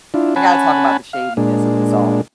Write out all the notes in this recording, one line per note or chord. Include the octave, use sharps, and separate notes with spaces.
D4 E4 F4
C#4 F#5 G#5 A5 B5
F5
A#2 G#3 D4